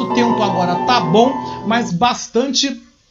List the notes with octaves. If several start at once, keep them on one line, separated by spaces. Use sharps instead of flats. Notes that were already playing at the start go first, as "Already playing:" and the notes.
Already playing: B2 F#3 A#5 C6
A#3 A5 B5
A#5
B2 A5 B5
F#3 G5 A5
B2
G5 A5
A#3
A#5 C6
B2
B2 A5 B5
E2
G3